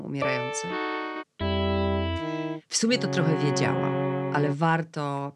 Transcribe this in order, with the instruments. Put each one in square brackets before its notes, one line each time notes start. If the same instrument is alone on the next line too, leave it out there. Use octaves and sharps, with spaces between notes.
[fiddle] A4 [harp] D5
[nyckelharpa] D#4 F#4
[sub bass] F2 [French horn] G3 [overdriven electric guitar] E4
[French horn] D#3
[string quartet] C#3 F#3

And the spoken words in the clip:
umierający. W sumie to trochę wiedziałam, ale warto